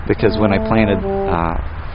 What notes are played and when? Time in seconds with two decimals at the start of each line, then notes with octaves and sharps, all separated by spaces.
0.19 A3
1.02 G3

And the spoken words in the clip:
because when I planted, uh,